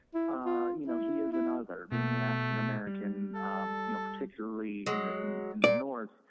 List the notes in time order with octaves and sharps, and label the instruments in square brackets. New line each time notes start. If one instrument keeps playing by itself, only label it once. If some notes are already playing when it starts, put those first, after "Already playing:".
[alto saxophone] E4
F4
E4
E4
[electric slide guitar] B2 [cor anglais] A3
[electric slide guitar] G3
[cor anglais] A4
[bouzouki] F#3 G#3
[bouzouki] A#2 [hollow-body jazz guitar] D5